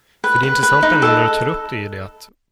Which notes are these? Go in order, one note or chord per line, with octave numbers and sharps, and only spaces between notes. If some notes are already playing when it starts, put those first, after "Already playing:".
B4
B4
B4
D#4
A4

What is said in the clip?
För det är intressant ändå när du tar upp det i det att